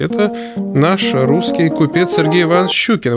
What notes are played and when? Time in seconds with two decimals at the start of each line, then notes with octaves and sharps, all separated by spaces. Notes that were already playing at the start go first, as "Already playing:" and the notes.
0.10 A#3
0.56 G3
1.02 A#3
1.16 C4
1.24 A#3
1.48 C#4
1.71 D#4
1.94 F4
2.12 G#4
2.24 D#4 G4
2.54 G4 A#4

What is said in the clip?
Это наш русский купец Сергей Иванович Щукин.